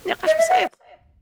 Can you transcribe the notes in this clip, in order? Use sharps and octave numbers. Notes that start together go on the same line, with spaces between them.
D#5
E5
F#5